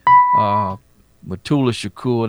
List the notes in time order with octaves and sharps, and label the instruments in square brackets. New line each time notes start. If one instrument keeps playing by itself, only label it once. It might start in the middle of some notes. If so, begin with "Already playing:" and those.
[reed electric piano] B5